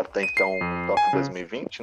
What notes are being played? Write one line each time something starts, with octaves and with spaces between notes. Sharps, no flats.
D#7
C7
F2
G#5
C#3